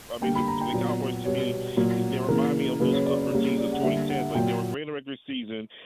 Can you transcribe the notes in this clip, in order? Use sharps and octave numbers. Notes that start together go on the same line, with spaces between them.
D3 G3 A#3 G5
B5
A#5
G5
A#2 F#3 B3 A#5
B2 G3 B3 C#5
A#2 F#3 A#3
C#3 E3 A#3 A#4
C#3 F#3 A#3 B4
C#5
D5
D5
C#3 G3 A#3 C#5
D5
F#5
D3 G3 A#3 E5
F#5
A#2 F#3 A#3 G5